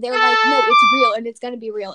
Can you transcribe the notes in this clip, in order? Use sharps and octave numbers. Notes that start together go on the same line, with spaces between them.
A4
D6